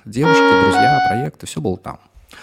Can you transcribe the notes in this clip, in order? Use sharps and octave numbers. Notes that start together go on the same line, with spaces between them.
C#4 A#4
F#5